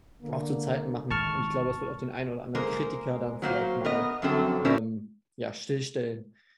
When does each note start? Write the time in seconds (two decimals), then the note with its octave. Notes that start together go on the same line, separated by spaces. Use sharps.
0.23 D3 A#3
1.11 G#1 A5 C#6 F6
2.55 G#3 A#3 A#4 C5
3.42 F#3 A#3 C5 F5
3.85 B3 A#4 D#5
4.22 F#2 D3 F3 F#3 C4 A4
4.65 C#4 D4 E4 F#4 A#4 C5